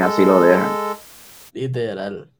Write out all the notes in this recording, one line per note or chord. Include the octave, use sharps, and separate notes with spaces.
G#3 A4